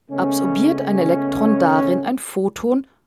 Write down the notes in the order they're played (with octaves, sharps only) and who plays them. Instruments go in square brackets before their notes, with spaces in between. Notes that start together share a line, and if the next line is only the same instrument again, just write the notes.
[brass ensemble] C#3 G#3 A3 B3 C#4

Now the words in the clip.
absorbiert ein Elektron darin ein Photon